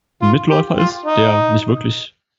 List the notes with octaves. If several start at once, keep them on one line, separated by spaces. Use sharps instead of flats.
F4
G4
F4
D#4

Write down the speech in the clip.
ein Mitläufer ist, der nicht wirklich